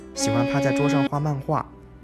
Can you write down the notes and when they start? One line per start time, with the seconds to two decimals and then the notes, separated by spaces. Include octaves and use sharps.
0.17 C#4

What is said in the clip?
喜欢趴在桌上画漫画。